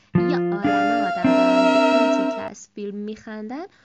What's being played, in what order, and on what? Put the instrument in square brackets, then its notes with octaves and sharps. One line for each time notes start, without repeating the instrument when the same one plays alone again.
[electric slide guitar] F3 F4
[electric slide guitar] D4 G#4 D5 [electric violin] F5
[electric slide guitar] C4 D4 [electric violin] A#4 E5